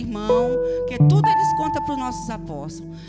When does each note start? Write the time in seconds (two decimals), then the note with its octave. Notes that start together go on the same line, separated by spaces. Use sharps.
0.29 B4
1.00 D3
1.24 A5